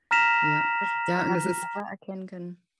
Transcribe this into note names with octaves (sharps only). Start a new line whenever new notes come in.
A#5 F6 A#6 B6 E7 F7